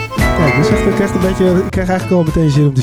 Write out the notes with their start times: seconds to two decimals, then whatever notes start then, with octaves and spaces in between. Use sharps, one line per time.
0.21 B2 B6
0.41 B2
0.48 C7
0.61 A3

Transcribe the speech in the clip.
Kijk, dus echt, ik, krijg een beetje, ik krijg eigenlijk al meteen zin om de